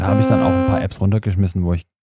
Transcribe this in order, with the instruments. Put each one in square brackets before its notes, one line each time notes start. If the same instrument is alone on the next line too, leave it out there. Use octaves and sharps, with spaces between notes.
[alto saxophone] C4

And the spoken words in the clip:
da habe ich dann auch ein paar Apps runtergeschmissen, wo ich